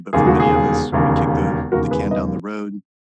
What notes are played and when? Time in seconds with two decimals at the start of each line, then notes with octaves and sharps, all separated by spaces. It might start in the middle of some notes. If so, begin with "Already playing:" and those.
0.13 E1 D#2 C#3 G#4
0.27 F#4
0.40 G#4
0.92 E1 D#2 C#3
1.72 E1 D#2 C#3 F#4 A#4
1.91 G#4 B4
2.11 B4 D#5